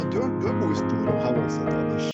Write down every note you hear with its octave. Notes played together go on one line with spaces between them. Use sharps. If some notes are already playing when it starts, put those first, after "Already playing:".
Already playing: G#2 F3 C4
G#2 F3 C4
G#2 F3 C4
G#2 F3 C4
D#3 A#3 G#4 D#5
D#3 A#3 G#4 D#5
D#3 A#3 G#4 D#5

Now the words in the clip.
Men du har, du har gode historier om herr Voldseth, Anders.